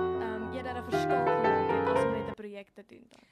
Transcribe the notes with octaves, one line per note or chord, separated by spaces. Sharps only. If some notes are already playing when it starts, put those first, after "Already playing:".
Already playing: F2 F#4
F2
F2
F2
D#3 F4 G4
F4 G4
D#3
A4 B4
F#2 G4 A4
F#2 G#4 A#4
B4
C#2 A#4 C5